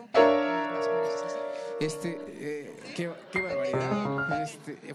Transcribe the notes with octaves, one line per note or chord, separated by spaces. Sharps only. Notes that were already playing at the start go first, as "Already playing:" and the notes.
D4 A#4 C#5 E5 F5
C7
C#5
C3
G#3
C#3
F6
F5